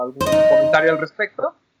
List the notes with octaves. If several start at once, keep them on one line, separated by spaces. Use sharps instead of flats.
C5
D#5
D#4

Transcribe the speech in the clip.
algún comentario al respecto,